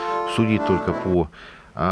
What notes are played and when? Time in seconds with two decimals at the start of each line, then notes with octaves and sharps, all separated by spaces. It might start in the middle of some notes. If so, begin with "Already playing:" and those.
Already playing: F4 A4
0.08 G3
0.24 A2
0.41 G3
0.57 A3 D4
0.73 B2
0.90 B2 C4 E4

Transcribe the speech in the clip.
судить только по